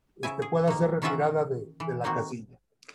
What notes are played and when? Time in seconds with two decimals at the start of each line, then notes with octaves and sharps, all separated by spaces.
0.23 C#3 E4 E5 G#5
0.42 G#4
0.68 D#3 A#3
1.02 D#3 E3 C#4 F4 E5 F#5
1.80 E3
2.04 D#3 A#3 C4 F#4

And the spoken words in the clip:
este, pueda ser retirada de, la casilla.